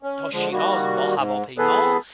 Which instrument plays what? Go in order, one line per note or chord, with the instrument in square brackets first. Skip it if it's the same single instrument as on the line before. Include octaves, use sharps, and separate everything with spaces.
[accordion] C#4
D3 F3 G#3
D#3 G3 A#3 F#4
G#2
E3 B3 G#4 A4 B4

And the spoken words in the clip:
تا شیراز با هواپیما